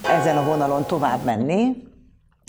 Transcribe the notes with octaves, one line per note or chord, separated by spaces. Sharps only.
A#2 A3 F#4 B4 C5 G#5 G6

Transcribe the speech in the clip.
ezen a vonalon tovább menni